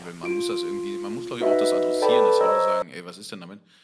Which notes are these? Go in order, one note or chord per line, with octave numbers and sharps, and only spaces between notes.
F4 D7
D#4 F#4 B4 D#5 E5
A4 B4 D5 G5 A5 B5
C5 C#5 D#5 A#5 E6